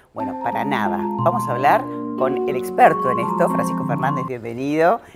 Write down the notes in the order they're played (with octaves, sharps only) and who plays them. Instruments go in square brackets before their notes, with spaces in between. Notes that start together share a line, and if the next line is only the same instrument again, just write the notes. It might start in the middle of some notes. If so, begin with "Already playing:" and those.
[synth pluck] C4 [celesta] A5
[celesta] A#5
[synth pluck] G#3 [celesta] A5
[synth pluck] F4 [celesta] A5
[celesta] A#5
[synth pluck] B2 [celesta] C6
[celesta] C6
[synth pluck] D4
A#3
F#4
F#3
[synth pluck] G#3 [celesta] C#6
[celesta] C#6
C6
[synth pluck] F3
[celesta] A5
A#5
[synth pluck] C4 [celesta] C#6
[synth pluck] D3
[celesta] C#6
C6